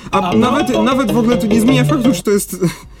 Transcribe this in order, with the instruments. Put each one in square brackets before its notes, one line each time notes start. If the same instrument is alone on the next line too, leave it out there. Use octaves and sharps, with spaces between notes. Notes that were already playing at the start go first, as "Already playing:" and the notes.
[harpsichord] G#5
A2
F#5
F#4
C#5
C4
D#3
F3
E2
D3
D5
F3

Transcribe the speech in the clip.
A, A nawet, nawet w ogóle to nie zmienia faktu, czy to jest...